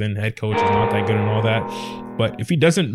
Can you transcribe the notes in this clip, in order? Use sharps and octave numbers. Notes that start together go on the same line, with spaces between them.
B2 G#3 B3 A#4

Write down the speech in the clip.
in. Head coach is not that good and all that. But if he doesn't